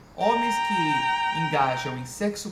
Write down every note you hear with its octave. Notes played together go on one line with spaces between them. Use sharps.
G5 A#5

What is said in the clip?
homens que engajam em sexo